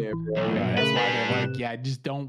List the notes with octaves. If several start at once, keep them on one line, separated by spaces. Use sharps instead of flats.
A1 E3
B1
G2 A#2
C#3 A3 A#4 B4
G3 D4 B4 G#5 B6 C7
A2 C3 F#6 E7